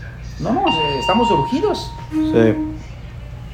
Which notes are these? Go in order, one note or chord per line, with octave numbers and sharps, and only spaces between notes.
A#5
D#4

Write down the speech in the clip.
No, no, eh, estamos urgidos. Sí.